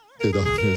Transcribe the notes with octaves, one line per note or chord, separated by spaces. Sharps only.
A#4
G#4
G#4
A#4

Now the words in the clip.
tedavüle